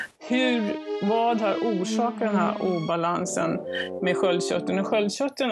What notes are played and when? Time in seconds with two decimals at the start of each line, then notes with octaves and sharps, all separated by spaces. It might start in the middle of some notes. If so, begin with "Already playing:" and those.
0.19 D#4
0.78 G#4
1.23 E4
1.76 A3
2.12 G#3
2.53 C#6
3.19 C3 D#3 F#3 A3 D5
3.65 F#2 C5
3.99 C#4 F4 G4
4.52 D3 F#3 A3 D4